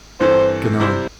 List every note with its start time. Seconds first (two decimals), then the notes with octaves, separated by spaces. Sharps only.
0.20 G2 E3 C4 A4 C5
0.80 C3 G3 E4 C5